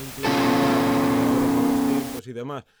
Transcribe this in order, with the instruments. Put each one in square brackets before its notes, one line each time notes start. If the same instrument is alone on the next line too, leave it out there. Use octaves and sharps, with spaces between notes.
[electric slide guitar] B3 C#4 D4 F4 A4